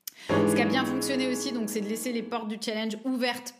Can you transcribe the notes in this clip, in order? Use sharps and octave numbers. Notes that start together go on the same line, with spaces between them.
G#2 E3 G3 C#4 D4 G#4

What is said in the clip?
Ce qui a bien fonctionné aussi, donc, c'est de laisser les portes du challenge ouvertes